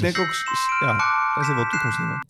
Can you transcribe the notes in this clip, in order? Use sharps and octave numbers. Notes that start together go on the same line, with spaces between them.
E6 G6 A#6 C7 C#7 F#7
C6 E7
F6 D7
A5 D6 F#6 C#7
G6 B6 E7
F#6 C7 E7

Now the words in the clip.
denk, ook, ik denk ook, ja, daar zit wel toekomst in, man.